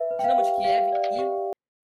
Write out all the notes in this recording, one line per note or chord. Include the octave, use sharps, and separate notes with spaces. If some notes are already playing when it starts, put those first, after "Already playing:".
Already playing: B4 E5
B4
G5
F5
G4
G4 F5
D5
G4